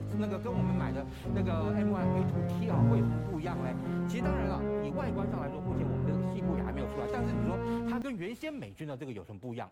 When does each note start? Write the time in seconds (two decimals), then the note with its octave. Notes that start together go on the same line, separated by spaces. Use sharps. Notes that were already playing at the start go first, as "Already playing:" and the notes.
Already playing: G#1 G#2
0.12 G#3
0.48 C#2 C3 F#3
1.22 A#1 G#2 F#3
1.59 G#3
1.96 G#1 F#2 C#3 F#3
2.33 F3
2.70 A#1 A#2 C#3
3.07 D#3
3.43 C#2 C3 F3
3.81 F3
4.17 C#2 C#3 F#3
4.55 G#3
4.91 F#1 F2 C3 F#3
5.65 F1 F2 C3
6.03 F#3
6.39 C#2 C#3 F#3
6.76 G#3
7.12 A#1 A#2
7.50 A#3